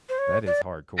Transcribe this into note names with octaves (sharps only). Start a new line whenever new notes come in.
C5
C#5
D5